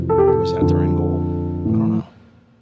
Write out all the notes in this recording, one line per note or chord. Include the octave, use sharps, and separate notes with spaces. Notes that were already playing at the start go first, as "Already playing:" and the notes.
Already playing: F2 C3 E3
A4
G4
A4
F2 D3
A2 E3